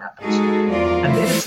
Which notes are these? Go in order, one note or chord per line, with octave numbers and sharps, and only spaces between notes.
G#3 D#4 F#4 G#4 A4
E2 F3 F4 A#4 D5
E3 F3 G3 A3 E4 C5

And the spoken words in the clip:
happens. And then it's